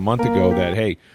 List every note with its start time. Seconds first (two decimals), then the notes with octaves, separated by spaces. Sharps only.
0.19 A#3 A#4
0.51 G4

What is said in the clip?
month ago that, hey,